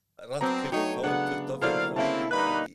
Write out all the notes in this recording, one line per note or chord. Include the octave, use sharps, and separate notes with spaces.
F#3 B3 C4 D4 A#5
F#3 A3 D#4 C#5 G5
C#3 B3 D4 F#5
A#2 D3 F#3 E4 A4 C5 D5 F5
C#3 A#3 C4 E4 E5 F5 A5
G3 A#3 D#4 B4 B5 F#6